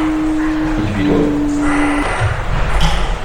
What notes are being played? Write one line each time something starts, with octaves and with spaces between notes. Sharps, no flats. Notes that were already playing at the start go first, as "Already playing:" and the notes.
Already playing: D#4
D4